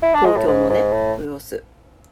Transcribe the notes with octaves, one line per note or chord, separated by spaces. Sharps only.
E4
D4
G#3
A2
G#2
G#2
A2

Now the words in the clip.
東京のね、豊洲。